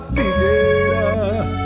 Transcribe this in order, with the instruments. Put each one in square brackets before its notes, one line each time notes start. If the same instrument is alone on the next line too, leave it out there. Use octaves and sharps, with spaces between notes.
[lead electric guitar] C#5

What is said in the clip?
figueira